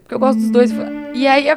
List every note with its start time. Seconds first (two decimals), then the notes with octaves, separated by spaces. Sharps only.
0.14 A3
0.73 D4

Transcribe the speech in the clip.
porque eu gosto dos dois. E aí a